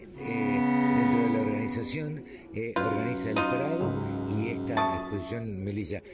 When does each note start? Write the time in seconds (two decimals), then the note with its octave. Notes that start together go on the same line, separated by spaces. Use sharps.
0.19 C#3 B3
2.76 F#2 F4 B4 G6
3.36 D#4 F4
3.80 C#2 G#2
4.77 E5 A5 C#6 D#6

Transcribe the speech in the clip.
eh, dentro de la organización, eh, organiza el Prado y esta exposición Melilla.